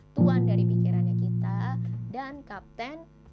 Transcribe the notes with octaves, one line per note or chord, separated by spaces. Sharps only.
A#2 F3